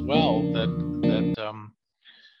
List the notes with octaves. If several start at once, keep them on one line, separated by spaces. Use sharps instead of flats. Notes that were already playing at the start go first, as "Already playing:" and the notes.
Already playing: E2 A#3 D4
C#3 F3 A#3 D4
E2
C#3 F3 A#3 D4